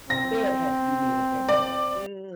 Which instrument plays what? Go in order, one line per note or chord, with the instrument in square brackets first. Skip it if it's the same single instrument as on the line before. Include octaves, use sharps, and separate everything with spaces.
[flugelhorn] C4 [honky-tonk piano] A#6
[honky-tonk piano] D5